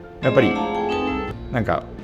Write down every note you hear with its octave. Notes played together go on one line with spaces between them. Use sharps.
G#3 C4 F4 G#4 D5 D#5
A3 D4 E4 C5 C#5 F#5
G#4 F5 A5 A#5
G#4 G5 G#5
C4 D#4 A4 B4 G#5 A5
G3 A4 E6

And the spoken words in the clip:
やっぱりなんか